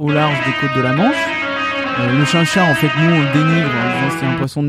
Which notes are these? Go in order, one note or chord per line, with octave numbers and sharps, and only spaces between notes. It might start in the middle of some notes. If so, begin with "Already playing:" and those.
C#4
D#4
E4
D#4
C#4
E4
D#4
C#4
D#4
C#4
C4
C#4
C4
D#4
D#4
E4
D#4
D#4
E4
D#4
C#4
C4
A3
G#3
F#3
E3
E3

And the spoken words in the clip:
au large des côtes de la Manche. Euh, le chinchard, en fait, nous on le dénigre en disant c'est un poisson de